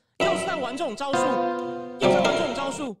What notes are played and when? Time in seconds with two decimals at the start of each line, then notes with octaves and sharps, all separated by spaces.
0.20 F#2 E5 B5
1.13 B3 F4 C5
2.03 C3 F#3 G3
2.25 E4 A#4 F5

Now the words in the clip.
又是在玩这种招数，又在玩这种招数。